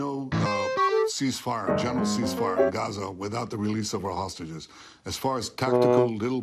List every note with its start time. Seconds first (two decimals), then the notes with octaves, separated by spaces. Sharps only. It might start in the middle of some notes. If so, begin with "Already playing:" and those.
0.33 A2 D3 E3
0.45 C5
0.77 G4 C#6
0.91 A4
1.67 F1 G2 D3 A3 D#5
1.86 E1
1.98 G#2
2.22 F#2 C4
2.37 A#3
2.56 G4 C#5 E5
5.67 B2